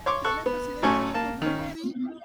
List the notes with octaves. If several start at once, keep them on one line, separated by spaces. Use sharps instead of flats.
C#5 C6 D6
A4 C#6 F#6
B3
A1 F#3 A3 C#4 G#5 C#6
A#3 A5
D#3 C#4